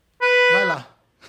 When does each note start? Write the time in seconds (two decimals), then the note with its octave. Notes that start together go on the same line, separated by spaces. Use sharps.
0.22 B4